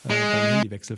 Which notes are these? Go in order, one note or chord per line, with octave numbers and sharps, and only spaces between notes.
G#3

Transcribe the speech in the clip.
äh, beim Handywechsel